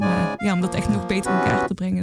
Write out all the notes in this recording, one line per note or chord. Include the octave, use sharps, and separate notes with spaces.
G#2 C#3 G#3 D5 G#5
F5
F3 A#3
C3 E3 B3 C#4 F#4 B4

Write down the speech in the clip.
Maar ja, om dat echt Ja. nog beter in kaart te brengen.